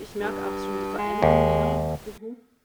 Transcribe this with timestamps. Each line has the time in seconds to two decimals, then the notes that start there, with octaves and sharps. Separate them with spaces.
0.21 G2
0.98 G#3
1.23 D#2